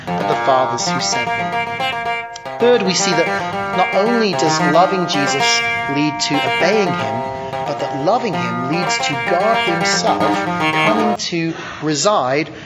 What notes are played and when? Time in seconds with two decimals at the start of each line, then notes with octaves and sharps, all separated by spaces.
0.07 F2
0.20 G2
0.32 A#2
0.79 G3
0.86 F3
0.99 G3
1.12 A#3
1.27 A#3
1.39 F3
1.52 A#3
1.67 A#3
1.80 C4
1.92 A#3
2.05 A#3
2.45 C3
2.60 C3
2.73 C3
2.85 F3
3.00 G3
3.12 A#3
3.26 G3
3.40 F3
3.53 G3
3.73 A#3
3.93 G3
4.06 G3
4.33 C3
4.47 D#3
4.59 F3
4.74 F3
5.14 G3
5.27 C4
5.40 A#3
6.34 C4
6.46 A#3
6.60 G3
6.72 G3
6.86 F3
6.99 C3
7.53 C3
7.66 A#2
7.79 C3
8.33 F3
8.73 G3
8.82 C4
8.87 A#3
9.00 C4
9.13 A#3
9.27 G3
9.40 G3
9.54 A#3
9.67 G3
9.81 G3
9.93 F2
10.07 G2
10.20 G2
10.34 G3
10.47 F3
10.60 D#3
10.73 D#3
10.86 G2
11.00 A#2